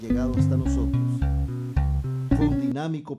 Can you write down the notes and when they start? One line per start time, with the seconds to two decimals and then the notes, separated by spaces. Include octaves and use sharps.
0.10 G1 B3
0.37 G2 D3 C4
0.65 C2 C#4
0.93 B2
1.21 C#2
1.48 B2
1.76 C#2
2.04 C3
2.31 A#1 C#4
2.41 D4
2.52 C#4